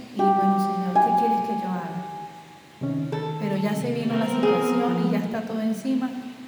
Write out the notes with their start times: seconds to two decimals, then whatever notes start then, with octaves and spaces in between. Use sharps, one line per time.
0.19 G4
0.95 G#5
2.81 C3 D#3 C#4
3.12 D#3 A4
3.74 C3
4.09 B3 C4 A#4
4.43 G#4
4.88 F3